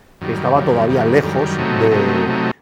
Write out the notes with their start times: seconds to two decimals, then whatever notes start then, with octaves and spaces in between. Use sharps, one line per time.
0.21 F#2 D#3 G3
0.55 F#2 D#3 G3
0.89 F#2 D#3 G3
1.23 F#2 D#3 G3
1.58 C3 F#3 A3 D#4
1.91 C3 F#3 A3 D#4
2.26 C3 F#3 A3 D#4